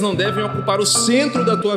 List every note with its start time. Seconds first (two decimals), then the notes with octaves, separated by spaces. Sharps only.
0.13 C3
0.25 E6
0.37 D6
0.49 E6
0.54 C3
0.95 A#3 D6
1.35 F3 E6